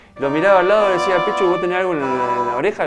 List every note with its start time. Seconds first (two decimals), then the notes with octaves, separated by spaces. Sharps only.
0.22 D#4 D5
0.78 B3 E4 F4
2.01 G3 E4 B4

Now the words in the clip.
lo miraba al lado y decía, Pichu, ¿vos tenés algo en, la oreja?